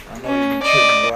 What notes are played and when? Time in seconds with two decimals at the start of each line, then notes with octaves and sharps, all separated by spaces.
0.25 C#4
0.62 D5 D#5